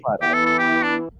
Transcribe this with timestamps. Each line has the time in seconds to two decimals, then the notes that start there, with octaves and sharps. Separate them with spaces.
0.22 E3 B3 E4 G4
0.33 A4
0.46 A4
0.59 G4
0.83 D4